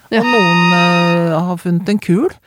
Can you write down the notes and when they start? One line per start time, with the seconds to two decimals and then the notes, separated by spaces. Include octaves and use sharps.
0.23 A#5 D#6